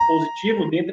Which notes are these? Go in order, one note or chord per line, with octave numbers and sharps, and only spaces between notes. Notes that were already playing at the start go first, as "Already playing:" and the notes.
Already playing: A#5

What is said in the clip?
positivo dentro